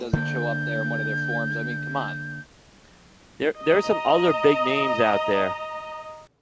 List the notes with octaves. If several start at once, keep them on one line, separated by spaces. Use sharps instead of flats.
D3 A#3 G6
D#5 A#5